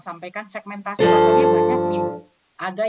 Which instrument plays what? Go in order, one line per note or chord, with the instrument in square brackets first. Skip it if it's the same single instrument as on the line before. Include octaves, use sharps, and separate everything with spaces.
[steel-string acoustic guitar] G2 F3 A4 C5